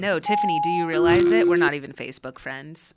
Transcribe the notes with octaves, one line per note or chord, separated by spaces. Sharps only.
G#5
F4
F4